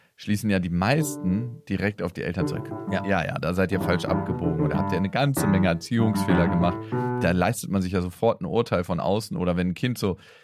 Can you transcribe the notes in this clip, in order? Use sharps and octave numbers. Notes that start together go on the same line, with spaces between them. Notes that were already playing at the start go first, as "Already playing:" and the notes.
D3
D3
A2
A2
G2
G2
E2
E2
G2
B2
D3
D3
G2
E2
G2
G2
E2
G2
A2
B2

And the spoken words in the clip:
schließen ja die meisten direkt auf die Eltern zurück. Ja, ja, ja da seid ihr falsch abgebogen oder habt ihr eine ganze Menge Erziehungsfehler gemacht. Da leistet man sich ja sofort ein Urteil von außen oder wenn ein Kind so